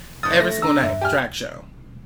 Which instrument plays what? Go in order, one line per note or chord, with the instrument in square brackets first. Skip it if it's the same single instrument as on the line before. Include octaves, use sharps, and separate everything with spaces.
[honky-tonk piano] F#1 D#6 [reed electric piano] A6
[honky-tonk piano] A3 A#6
[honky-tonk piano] D3 A#5 [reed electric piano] E6
[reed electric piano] E2 G2 E5
[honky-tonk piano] G4 G#5 F6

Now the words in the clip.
Every single night, drag show.